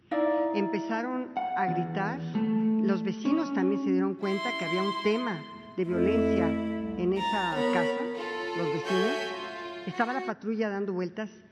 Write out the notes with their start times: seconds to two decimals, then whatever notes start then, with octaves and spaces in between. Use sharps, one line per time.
0.11 D#4 E4 D5 F5
1.37 F#5
1.68 E2
2.35 A3
3.25 C#4
4.21 E4 C6
5.86 F2 A3 E4
6.73 C2
7.17 A#5 A6
7.53 B3 A#4 C#5 B5
8.15 F4 A4
8.85 A3 F#4 C#5 E5 G#5 G6
9.28 F4
9.91 F#4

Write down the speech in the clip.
Empezaron a gritar, los vecinos también se dieron cuenta que había un tema de violencia en esa casa, los vecinos, estaba la patrulla dando vueltas